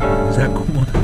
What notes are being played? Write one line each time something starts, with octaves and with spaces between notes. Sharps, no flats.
G3 A3 C#4 D4 A4 F5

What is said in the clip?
O sea, ¿cómo,